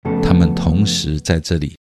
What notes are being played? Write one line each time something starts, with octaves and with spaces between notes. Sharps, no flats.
F2 C#3 A3 B3 A4